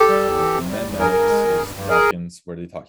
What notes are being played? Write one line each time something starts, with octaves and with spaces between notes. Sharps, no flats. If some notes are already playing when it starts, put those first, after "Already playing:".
Already playing: G4 A4
G3
E2
E3
C3
G3
E2
G2 G#4 A#4
G2
G#3
D#3
G2
G2
G#4 A#4